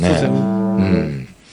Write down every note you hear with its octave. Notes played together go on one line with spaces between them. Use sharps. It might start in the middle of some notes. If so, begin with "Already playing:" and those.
A2 G3